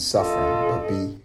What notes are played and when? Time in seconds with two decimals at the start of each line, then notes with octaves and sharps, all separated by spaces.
0.18 F4 A4 D#5